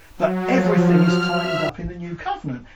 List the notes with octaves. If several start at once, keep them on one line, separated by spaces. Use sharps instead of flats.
F#3
F3
F6
E5